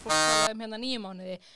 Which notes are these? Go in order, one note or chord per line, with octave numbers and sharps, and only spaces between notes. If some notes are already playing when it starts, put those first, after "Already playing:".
D#3 D#4